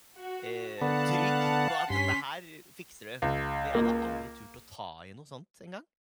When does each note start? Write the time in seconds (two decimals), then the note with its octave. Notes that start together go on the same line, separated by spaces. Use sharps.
0.16 F#4
0.81 D3 B3 F5 F#5 A5
1.90 G2 C#4 C6 B6
3.22 C#2
3.75 A#3